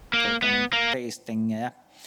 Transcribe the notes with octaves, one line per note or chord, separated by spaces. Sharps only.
A#3
B3
A#3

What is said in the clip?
tuota, niin, tastingeja.